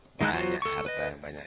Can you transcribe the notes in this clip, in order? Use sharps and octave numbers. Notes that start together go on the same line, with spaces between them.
D#3 G#3 D#4 E4 F#6
F#3 F4 F#4 C5
A4 C#6
B4 D#5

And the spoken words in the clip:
Banyak harta yang banyak.